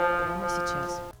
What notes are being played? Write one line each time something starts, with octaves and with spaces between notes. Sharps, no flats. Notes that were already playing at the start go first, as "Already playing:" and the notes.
Already playing: F3
F3